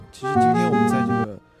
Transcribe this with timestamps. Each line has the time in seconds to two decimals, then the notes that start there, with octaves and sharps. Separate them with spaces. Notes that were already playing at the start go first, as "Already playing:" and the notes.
0.23 G4
0.35 A#2 F#4
0.54 G#4
0.71 G3 A#3 G#4
0.90 G4
1.08 A#2 G4